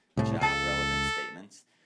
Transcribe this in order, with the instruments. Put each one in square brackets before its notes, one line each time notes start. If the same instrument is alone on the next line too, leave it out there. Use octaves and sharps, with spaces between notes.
[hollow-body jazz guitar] C2 A2
[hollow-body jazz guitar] C#2 A5 [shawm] A4